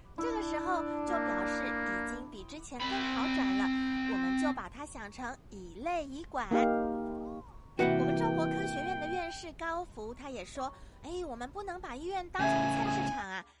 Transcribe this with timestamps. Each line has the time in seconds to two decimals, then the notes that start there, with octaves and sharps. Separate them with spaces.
0.18 D4 E4
1.07 A#3
2.80 C4 B5
6.51 A#3 D#4 G4 F5
7.79 C3 E3 G3 A#3 F#4 B4 F#5 G5
10.55 C#5 C#6
12.39 A2 C#3 C#4 G4 E5 G#5
12.85 C#5 G#5 A#5 D#6